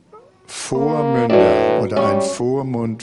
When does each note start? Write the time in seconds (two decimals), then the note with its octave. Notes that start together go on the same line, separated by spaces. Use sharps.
0.75 A#3 B5
1.30 A2 E3 D4 F#4 B4 D#5
1.96 G3 C#4 E5 C#6